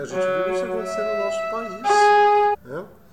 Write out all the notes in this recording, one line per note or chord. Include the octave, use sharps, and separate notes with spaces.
F#3
E5
G#4